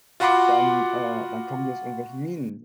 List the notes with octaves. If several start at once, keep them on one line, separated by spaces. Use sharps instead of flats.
F4 F#4 F#5 B5 C6 D6